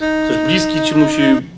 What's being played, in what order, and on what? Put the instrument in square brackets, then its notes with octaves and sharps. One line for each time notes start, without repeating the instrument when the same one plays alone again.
[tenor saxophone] D#4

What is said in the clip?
ktoś bliski ci musi